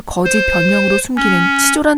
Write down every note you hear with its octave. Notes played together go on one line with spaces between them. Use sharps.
C5
C#4